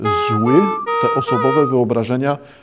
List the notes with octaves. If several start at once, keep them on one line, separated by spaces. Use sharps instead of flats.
G#4 D#6
A4 D6
A#4 D#6
A#4 D#6
B4
A#4